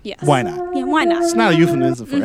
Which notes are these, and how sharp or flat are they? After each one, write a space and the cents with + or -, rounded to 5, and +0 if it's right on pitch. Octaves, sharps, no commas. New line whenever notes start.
F4 +35
F4 -45